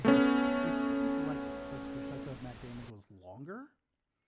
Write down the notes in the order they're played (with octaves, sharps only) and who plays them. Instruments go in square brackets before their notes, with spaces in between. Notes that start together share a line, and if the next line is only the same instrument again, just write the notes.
[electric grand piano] A3 B3 C#4